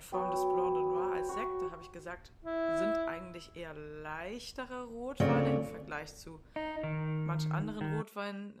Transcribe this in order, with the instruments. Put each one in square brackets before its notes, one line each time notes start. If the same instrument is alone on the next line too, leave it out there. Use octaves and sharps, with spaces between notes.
[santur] F#3 B3 G5
C5
F#4 C#6
[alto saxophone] E4
[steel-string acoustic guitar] D2 C#3 C4 F4 C#5 D5
[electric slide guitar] D#4
D#3
D#3